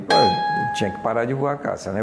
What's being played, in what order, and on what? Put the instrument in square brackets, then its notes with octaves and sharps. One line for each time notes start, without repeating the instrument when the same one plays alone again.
[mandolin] G#5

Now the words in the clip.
Pô, eu tinha que parar de voar caça, né?